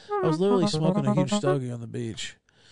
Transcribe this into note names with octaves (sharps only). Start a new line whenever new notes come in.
G#4
F#4
D#4
B3
G#3
D#3
F#3
G#3
G#3
F#3
G#3
F#4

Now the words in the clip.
I was literally smoking a huge stogie on the beach,